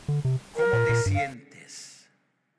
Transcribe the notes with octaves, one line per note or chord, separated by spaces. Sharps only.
D3
C3
A#4
A#2
A#2
G2
F5